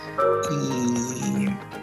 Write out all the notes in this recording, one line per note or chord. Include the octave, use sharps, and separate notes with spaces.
F#4 A#4 C#5 D6 E6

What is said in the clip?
Y,